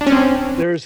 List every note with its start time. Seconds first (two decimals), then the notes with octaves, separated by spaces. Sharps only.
0.01 D4
0.07 C#4
0.12 C4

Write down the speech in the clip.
There's,